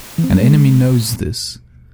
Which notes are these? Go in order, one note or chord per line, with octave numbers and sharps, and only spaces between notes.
E3
C4
G3
D4
G#3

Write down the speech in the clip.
An enemy knows this.